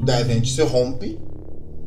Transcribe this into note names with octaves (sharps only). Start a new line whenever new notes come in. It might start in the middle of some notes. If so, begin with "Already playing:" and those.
C3